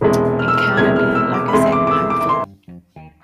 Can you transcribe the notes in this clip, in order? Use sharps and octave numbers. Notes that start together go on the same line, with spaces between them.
E1 E2 C3 G#3
F6
E6
F6
E1 E2 C3 G#3 G#6
F6
E6
D6
B5
E2 C3 E3 G#3 C6
D6
D6
E6
D6
D6
C6